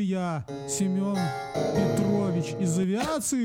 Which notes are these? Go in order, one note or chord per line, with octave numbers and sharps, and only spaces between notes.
C#3
G4 G#4 C#5 F5 A5 C6
G#2 C3 D#3 F#3 A3 D4
A1 D#2 A#2 D3 E3 A#5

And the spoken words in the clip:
я, Семен Петрович, из авиации